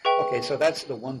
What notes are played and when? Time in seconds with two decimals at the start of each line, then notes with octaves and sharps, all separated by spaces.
0.05 G#4 B4 E5 G5 C#6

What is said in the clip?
Okay, so that's the one